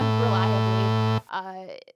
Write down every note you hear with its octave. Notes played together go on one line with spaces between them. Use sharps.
A2